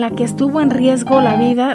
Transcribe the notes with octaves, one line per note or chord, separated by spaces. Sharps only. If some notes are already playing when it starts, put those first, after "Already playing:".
G#2 D#3 G3 C4
D3 F3 A#3
G5
G#2 D#3 A#3 G#5
F5
G5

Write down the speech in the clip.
la que estuvo en riesgo la vida